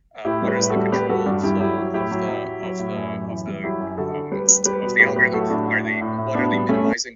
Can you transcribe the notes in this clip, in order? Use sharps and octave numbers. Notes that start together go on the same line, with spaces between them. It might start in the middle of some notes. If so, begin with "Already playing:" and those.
A2 E4 G4
G3
G4 B4
A2
F#4 A4
G3
G3 G4 B4
G3 F#4 A4
G2 D4 F#4
G2 E4 G4
F#3 E4 G4
F#3
A2 E4 G4
F#3
F#3
F#3
F#3
A2
F#2
F#2
E3
G3
F#3 E4 G4
F#2
D3 F#4 A4
D3
G3 G4 B4
G3
G3 G4 B4
B2
A2 G4 B4
F#3 G4 B4
A2 F#4 A4
A2 D4 F#4
A2
A2
A2
A2
B2 B3 D4
G3
G3 A3 C#4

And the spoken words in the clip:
Uh, what is the control flow of the of the of the um, of the algorithm? Are they what are they minimizing?